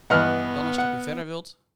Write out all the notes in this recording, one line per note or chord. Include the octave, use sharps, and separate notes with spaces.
G2 E3 B3 D#5 F#5 F6
F#5